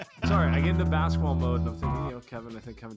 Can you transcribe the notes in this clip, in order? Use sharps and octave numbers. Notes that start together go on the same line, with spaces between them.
E2
C#2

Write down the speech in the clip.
Sorry, I get into basketball mode and I'm thinking, you know, Kevin, I think Kevin